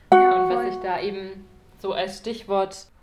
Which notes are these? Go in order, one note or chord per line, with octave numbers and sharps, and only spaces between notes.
F#4 F#5